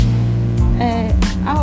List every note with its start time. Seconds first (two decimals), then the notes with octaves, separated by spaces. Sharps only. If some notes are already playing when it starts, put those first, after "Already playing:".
Already playing: A#2
0.83 F#2
1.28 F#2